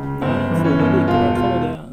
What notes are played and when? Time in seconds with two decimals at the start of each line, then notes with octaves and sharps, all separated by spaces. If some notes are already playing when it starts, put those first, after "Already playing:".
Already playing: C#2 C#3
0.22 G1 C4
0.51 E3
0.64 C#4
0.79 G1
1.08 E1 F4
1.35 E1 F4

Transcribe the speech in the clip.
Nei, foreløpig ikke i hvert fall. Og det,